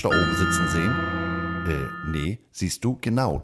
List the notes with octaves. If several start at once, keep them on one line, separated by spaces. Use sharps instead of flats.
F2 G#2 E3 F3 D#6 F6 A6